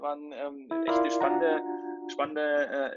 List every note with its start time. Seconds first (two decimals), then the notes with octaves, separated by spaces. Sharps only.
0.71 E4
0.88 E4 F4 A#4 D5 F5 C6
1.21 D4 F4 F#4 F#5 A#5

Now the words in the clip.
war ein, ähm, echt eine spannende spannende